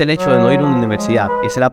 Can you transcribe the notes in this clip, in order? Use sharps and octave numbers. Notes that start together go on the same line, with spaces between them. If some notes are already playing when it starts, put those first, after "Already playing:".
F#3
F3
G#3
B4